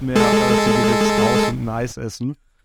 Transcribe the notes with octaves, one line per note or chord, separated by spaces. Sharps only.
G#3 A4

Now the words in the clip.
mehr, äh, sie geht jetzt raus und ein Eis essen.